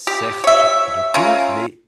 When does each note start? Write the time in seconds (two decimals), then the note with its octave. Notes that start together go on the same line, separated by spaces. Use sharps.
0.07 G4
0.44 C#5 E5
1.14 C#4 F4 A#4